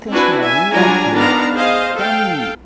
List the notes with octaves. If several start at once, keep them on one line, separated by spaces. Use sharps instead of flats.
C4 D4 E4 F#4 B4 G#5
E5 G#5
F#3 G3 D4 F4 G#5 A#5
D#3 B3 D4 F5 A#5
G#4 C5 D#5 F5
A4 F5 G5